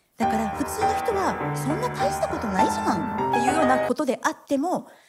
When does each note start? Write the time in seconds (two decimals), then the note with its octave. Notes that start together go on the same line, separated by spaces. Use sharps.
0.22 D#2 G5
0.52 F1
0.81 E2 G5
1.11 E1
1.41 D3
1.70 D2
2.00 D#2 G5
2.30 F1
2.59 G#2 A5
2.88 G#1
3.18 C3 A#5
3.33 G#5
3.47 E2 F#5
3.62 D#5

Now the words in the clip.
だから普通の人はそんな大したことないじゃんっていうようなことであっても